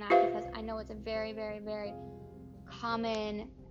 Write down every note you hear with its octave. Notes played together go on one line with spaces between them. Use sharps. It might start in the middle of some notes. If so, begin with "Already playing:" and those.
F4 G4 B4 C5 E5 F5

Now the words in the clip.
that because I know it's a very, very, very common